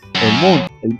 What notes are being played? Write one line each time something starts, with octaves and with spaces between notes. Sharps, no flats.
F#2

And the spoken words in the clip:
el mundo,